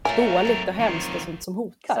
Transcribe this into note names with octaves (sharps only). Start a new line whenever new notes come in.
A3 F4 A#4 C#5 E5 G#5
F2 F#3
D#3 F3